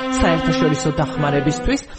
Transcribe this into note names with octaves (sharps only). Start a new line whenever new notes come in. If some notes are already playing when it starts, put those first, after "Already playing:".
Already playing: C4
D2 C3 F3 B3